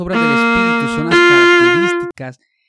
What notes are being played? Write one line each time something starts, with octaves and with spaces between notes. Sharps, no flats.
A#3
F4